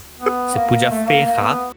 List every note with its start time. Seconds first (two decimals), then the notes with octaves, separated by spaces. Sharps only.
0.19 B3
0.55 A#3
0.90 A3
1.08 A#3
1.25 A#3
1.42 B3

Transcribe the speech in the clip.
Mano. Você podia ferrar